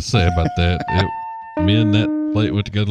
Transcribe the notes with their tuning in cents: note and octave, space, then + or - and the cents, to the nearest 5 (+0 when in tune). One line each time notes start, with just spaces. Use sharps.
F5 +45
A5 +35
D#4 -35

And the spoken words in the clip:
say about that. It, me and that plate went together